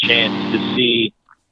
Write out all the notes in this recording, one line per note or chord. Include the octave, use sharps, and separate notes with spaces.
G2 A#2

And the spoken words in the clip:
chance to see